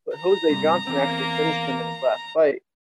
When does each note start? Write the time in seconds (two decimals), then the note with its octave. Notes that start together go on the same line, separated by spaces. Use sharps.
0.16 A#5
0.50 G2 C3
0.87 E2 A#3 C4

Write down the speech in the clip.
But Jose Johnson actually finished him in his last fight,